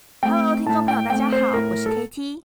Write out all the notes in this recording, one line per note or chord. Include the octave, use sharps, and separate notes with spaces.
A3 C4 G5
A2 A5
G5
A3 C4 G5
C5
A2 A#4
A4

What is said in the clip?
Hello，听众朋友，大家好，我是 KT。